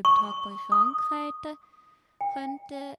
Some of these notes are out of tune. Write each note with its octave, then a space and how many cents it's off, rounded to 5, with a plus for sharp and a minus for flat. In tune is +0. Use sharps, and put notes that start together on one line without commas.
C#6 -10
D#6 -5
G5 +45